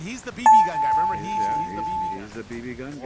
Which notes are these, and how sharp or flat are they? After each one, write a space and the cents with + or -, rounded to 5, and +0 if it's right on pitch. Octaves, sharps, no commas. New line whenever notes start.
A5 -15